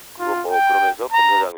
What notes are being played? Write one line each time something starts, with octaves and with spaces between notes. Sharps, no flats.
F4
G5
A#5